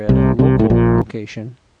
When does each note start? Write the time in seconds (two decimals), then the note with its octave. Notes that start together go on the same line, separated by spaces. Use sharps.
0.09 C2 C3
0.39 C2 C3
0.59 A2
0.70 A#1 A#2